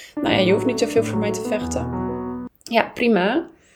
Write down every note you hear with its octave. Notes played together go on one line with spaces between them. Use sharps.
D4
A2
F#3
A3
D4
A2
F#3
A3
B3
E2
B2
F#3
B3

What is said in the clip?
nou ja, je hoeft niet zoveel voor mij te vechten. Ja, prima.